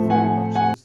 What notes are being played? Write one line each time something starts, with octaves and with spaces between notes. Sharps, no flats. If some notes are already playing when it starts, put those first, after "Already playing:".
Already playing: A2 F3 A3 C4
F#5 G#5
F#5 G#5